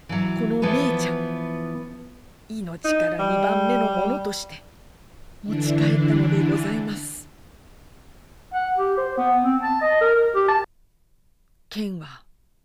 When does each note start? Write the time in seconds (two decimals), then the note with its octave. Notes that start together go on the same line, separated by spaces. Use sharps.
0.09 E3 F#3
0.62 E3 F3 B3 B4
2.84 D#4
3.20 G3
5.45 D3 E3 D4
8.54 F#5
8.77 G4
8.97 C5
9.17 B3
9.44 C4
9.62 A5
9.81 D#5
10.01 A#4
10.35 G4
10.48 A5